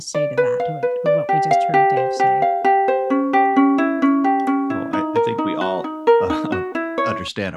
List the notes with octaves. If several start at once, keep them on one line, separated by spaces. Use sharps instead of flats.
D5
B4
F5
B4
D5
G4
F5
G4
C5
G4
F5
G4
C5
C#4
G4
C#4
E4
C#4
G4
C#4
E4
D#4
A#4
D#4
F#4
D#4
A#4
D#4
F#4
E4
C#5